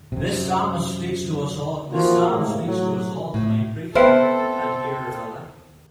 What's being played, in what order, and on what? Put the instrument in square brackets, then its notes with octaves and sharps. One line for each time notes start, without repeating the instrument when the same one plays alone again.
[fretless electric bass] F#2 C3
[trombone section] E3 F3 A#3 C4 F4 F#4
A2 C3 G#3 A#3
A2 F#3
[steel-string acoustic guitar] A2
[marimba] B3 G5 F6 [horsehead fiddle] C4 A4 [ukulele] B4 E5 [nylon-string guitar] C5